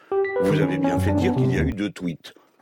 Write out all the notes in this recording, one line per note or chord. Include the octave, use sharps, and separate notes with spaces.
G4
B6
B4
D#3
C#4
C#4
F#2
D4
B3
C3
D#2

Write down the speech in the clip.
Vous avez bien fait dire qu'il y a eu deux tweets.